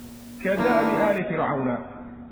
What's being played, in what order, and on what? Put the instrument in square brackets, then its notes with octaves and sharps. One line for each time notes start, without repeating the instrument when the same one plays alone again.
[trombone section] D#3 D4 E4 [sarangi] A#3